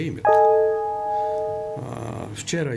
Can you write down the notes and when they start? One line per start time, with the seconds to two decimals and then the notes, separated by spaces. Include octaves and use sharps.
0.25 A4 D#5 G#5